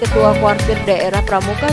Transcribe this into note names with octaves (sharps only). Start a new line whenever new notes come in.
D3 G#3 B3 C#5 F6